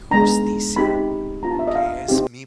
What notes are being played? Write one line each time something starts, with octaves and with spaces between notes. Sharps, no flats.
G#3 B3 D4 A#5
C4 D#4 G4 B5
B3 D4 F4 A#5
A5
E5
D#5
F5
C4 D#4 G4